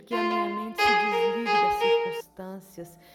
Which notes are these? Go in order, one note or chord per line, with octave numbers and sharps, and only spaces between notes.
F4
G#4
A#4
G#4
A#4